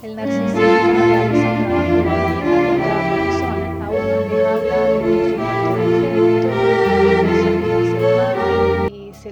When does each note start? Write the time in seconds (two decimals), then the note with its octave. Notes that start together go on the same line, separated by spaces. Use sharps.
0.21 A2 G3 A#3 C#4
0.58 F4 A4
0.95 A#2 A3 F4 A4
1.32 D4 F4
1.69 F2 E3 A#3 D4 F4
2.06 E4 G4
2.43 D2 C#3 F3 A#3 D4 F4
2.81 E4 G4
3.18 F2 E3 A#3
3.91 G2 F3 A3 A4 C#5
4.29 A4 C#5
4.66 D2 C#3 E3 A3 A4 C#5
5.03 F4 A4
5.40 A#2 F3 A#3 E4 G4
5.77 F4 A4
6.15 A#2 A3 F4 A4
6.52 G4 A#4
6.88 F2 E3 G3
7.25 F4 A4
7.63 A#2 F3 A#3 F4 A4
8.00 A4 C#5
8.37 F2 D3 G3 A#3 G4 A#4